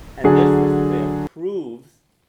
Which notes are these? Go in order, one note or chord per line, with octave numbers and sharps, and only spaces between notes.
D3 F#3 D4 G#4